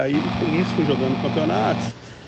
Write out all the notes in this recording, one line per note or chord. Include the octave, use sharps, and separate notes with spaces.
F#2 A#2